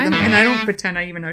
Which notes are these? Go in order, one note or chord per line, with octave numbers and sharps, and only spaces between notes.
E3
G2
G#2
A3